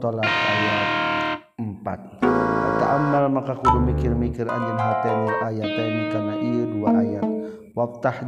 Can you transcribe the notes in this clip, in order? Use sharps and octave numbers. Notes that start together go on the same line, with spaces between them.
D#4 F4
A1 A#3 B3 C#4 F#4 G#4 B4
D2 A5 B5 E6
B5 C6 D#6 F#6
C5 F5
F5 F#5 G#5 C6 E6 F6
E5
A4 C5 B5
A#5 C#6 G6 A#6
D#4
A#3
A3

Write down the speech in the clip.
talak ayat 4 fata'ammal maka kudu mikir-mikir anjeun hatenil ayataini kana ieu dua ayat. Waftah